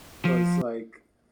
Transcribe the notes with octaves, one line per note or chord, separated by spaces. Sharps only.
F3